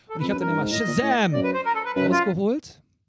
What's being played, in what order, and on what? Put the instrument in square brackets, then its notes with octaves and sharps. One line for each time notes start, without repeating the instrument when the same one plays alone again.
[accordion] A4
B4
[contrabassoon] F2
[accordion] B4
[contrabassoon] F#2 [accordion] A#4
[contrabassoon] G2
G#2
[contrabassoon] A2 [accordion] D#5
[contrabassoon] A#2
A2
[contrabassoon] F#2 [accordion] D5
[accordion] B4
C5
A#4
A4
B4
[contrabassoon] F#2 [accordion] B4
[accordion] F4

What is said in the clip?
Und ich habe dann immer Shazam rausgeholt